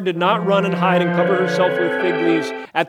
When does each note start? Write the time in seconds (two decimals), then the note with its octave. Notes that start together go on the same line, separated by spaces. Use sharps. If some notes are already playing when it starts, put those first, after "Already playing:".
0.13 E3 F3
0.83 C5
1.18 D3 F3 B4 C#5
1.60 C4 A4
1.99 G4 E5 G5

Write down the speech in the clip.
did not run and hide and cover herself with fig leaves at